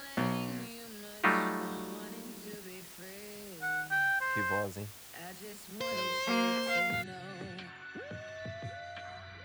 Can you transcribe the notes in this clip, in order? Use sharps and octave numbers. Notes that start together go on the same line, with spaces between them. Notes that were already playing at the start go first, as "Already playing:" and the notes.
B1
F#3 G3 A3 D#4 F4 G4
F#5
G5
C5
C5
A#3
F5